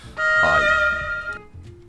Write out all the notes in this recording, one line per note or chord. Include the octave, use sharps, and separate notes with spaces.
D#5 F6